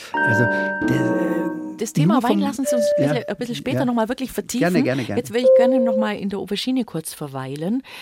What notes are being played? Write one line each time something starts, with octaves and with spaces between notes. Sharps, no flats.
D2 G3 A#5 G6
A2 F#3 B3 D#4
D5
C5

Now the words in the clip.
Also das, äh, das Thema Wein lassen Sie uns bitte, ja, ein bisschen später ja. nochmal wirklich vertiefen. Gerne, gerne, gerne. Jetzt will ich gerne nochmal in der Aubergine kurz verweilen.